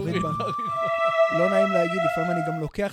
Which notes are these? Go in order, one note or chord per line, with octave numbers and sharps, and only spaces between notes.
D6
E5
F5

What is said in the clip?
תוריד בר... לא נעים להגיד, לפעמים אני גם לוקח